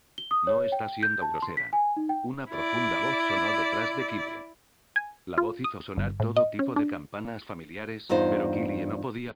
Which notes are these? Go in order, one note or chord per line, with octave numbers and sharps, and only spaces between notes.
G7
D#6
C#5
G5
G6
A5
C6
B6
G#5
D#4
G5
E4 D5
G#5
F4
D#6
G1
A2
D#5
C#4
D4
E2 G2 D#4 F4 C5